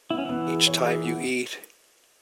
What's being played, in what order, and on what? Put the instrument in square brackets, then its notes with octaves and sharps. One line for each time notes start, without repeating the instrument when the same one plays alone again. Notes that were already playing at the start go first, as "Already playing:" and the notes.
[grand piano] B3 [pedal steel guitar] E4
[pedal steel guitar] C#4
[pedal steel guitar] E3 E4 [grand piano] B3
[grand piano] G#4
C#5
G#4
B3